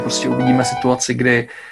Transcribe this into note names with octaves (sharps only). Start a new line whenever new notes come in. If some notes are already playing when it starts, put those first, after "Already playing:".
Already playing: F#3 A3 D#4 B4
B4
F#5
G5
F#5
G5